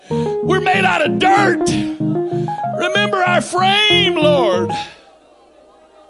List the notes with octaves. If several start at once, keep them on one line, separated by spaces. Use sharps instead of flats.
F2 D#3 A#3 A#4
G#4
F2 D#3 A#3
A#2 F3 G#3
A#2 F3 G#3 F4
D#4
F4
C3 G#3 D#4
F4
D#4
F4
C3 G#3 D#4
C3 D#3 G#3 D#4
F4
C3 D#3 G#3 F4
G#5
G#5
C3 G#3 F5
D#5
D#5
C3 G#3
C3 G#3
C3 G#3
F2 C3 F3 F4
F4
F2 C3 F3 F4
F4
G#2 G#3 A#4
G#5